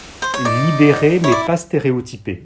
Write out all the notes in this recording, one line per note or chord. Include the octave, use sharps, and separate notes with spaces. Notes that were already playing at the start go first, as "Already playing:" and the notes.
C5
C#5
D#4 D5
E4 C#5
D5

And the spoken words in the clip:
libérée, mais pas stéréotypée.